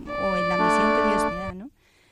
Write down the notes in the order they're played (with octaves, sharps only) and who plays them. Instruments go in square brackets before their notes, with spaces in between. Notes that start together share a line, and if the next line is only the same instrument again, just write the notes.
[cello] D5
[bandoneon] A3 D4